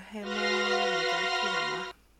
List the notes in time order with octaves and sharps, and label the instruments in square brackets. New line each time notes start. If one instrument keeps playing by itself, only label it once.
[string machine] F#4 B4 F5 C6 F6 A#6